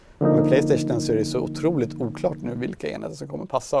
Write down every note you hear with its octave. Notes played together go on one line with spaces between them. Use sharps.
D3 F3 A#3 D#4